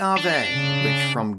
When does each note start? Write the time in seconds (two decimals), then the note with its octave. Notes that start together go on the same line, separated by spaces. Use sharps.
0.17 D4
0.53 C#3